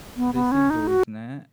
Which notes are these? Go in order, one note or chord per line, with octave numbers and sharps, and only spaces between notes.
B3
B3
C#4
D#4
F#4